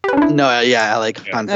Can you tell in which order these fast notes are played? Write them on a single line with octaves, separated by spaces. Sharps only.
G4 B4 C#4 D4 E4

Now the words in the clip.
No, uh, yeah, LA Confidential.